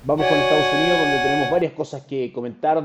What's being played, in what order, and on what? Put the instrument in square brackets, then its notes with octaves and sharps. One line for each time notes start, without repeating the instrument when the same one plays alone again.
[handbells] F#4 C#5 D5 [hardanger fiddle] F#5 G#5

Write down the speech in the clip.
Vamos con Estados Unidos donde tenemos varias cosas que comentar.